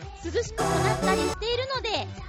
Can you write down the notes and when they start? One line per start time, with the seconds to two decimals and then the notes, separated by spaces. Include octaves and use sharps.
0.58 C3 E3 F#4 G4 E5 G#6
1.01 F#3 D4 A4 E6 E7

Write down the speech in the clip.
涼しくもなったりしているので、